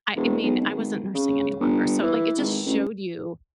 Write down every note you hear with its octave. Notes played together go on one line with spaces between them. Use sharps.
E1
B1
G#1
C#3
G1
E3
G#1
A1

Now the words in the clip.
I, I mean, I wasn't nursing any longer. So, like, it just showed you